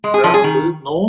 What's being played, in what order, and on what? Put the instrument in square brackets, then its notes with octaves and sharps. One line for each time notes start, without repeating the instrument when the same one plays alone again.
[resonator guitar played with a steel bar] G#3
G#4
F3
G#4
D#3